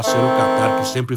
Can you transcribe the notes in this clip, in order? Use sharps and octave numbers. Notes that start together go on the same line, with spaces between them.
D#3 A3 C4